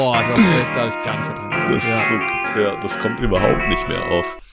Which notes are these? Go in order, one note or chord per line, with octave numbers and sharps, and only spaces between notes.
E3 G3 B3 D#4 F4
D#4 F4
D#3 G3 A#3 C#4
D#3 G3 A#3 C#4
D3 F3 A3 C#4 F4 G4
F4 G4
E3 A3 C#4 F#4 G#4
F4 G4
F#3 A#3 C#4
F#3 A#3 C#4
D3 F3 A3 C4 E4 F#4
E4 F#4
F#3 B3